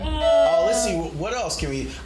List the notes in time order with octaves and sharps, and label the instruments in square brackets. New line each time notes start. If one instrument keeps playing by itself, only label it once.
[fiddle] E5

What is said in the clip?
Oh, uh, let's see. What else can we?